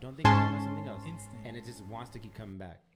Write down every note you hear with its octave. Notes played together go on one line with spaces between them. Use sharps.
G#2 C#4 A5 C6